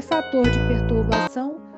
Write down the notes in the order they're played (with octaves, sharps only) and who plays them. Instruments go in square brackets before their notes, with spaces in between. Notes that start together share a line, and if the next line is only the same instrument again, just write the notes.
[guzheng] F#5
[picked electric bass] A1 [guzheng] B4
[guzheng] F3 D#4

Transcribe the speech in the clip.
fator de perturbação